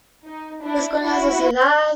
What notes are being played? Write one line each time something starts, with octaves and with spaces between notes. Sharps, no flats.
D#4
D4 E4
E4 F#4